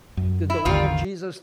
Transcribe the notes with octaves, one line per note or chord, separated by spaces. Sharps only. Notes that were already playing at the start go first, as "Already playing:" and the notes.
F#2
E4
A1 E2 D3 D#3 F4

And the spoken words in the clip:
Did the Lord Jesus